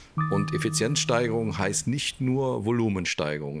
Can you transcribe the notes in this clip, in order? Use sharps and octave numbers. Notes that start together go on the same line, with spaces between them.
D#3 D6 D#6 A6